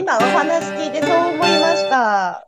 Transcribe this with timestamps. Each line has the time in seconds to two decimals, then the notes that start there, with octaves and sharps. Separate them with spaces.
0.20 G3 D4 G4
0.61 G3
1.02 D4 A4
1.42 G3 A5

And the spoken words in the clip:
今お話聞いてそう思いました。